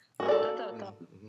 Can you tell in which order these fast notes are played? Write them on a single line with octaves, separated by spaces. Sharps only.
F#4 A#3 G#4 D5 A4